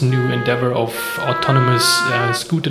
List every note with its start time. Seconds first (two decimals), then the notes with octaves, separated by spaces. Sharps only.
0.10 G#4
0.96 A#4
1.25 E4
1.47 D#4
1.53 E4
1.82 F4
2.11 F#4
2.20 G4
2.29 F#4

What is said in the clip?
new endeavor of autonomous uh, scooter